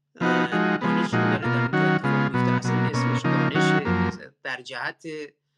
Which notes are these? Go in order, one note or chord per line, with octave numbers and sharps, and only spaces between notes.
F3 B3 D#4 F#4
F3 G#3 D#4 F#4
F3 G#3 B3
A#2 F3 G#3 D#4 F#4
B2 A#3 F4
D#3 F#3 C#4 F#4
C#3 G#3 B3 F4
B2 F#3 B3
B2 F#3 A#3
B2 A#3 C#4
C#3 F3 A#3 D#4
D#3 F#3 C#4 F#4
F#2 F3 A#3